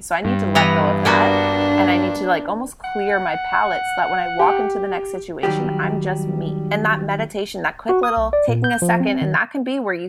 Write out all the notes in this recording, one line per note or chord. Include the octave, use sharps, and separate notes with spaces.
G2
E3 B3 A#5
A#3 B3 D4 F#4
F#5
G4
D#3 F#3 G3 G4
F#4
D#6
B1
D5
A#2
G6
F3
C4
D#3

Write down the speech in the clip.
So I need to let go of that and I need to like almost clear my palette so that when I walk into the next situation, I'm just me. And that meditation, that quick little taking a second, and that can be where you